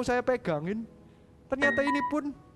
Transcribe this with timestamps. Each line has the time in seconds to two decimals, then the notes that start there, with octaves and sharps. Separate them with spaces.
1.62 A#6
1.87 B5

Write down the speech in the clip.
saya pegangin. Ternyata ini pun